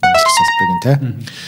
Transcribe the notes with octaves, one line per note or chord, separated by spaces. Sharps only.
F#5
E5
C6
A#5
A#5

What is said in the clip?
Монгол салбарыг нь те.